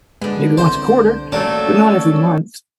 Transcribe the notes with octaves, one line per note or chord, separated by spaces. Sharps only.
D3 G#3 B3
C2 C5 G6
F#3 A3 A#3 C#4 D4 A4 C#5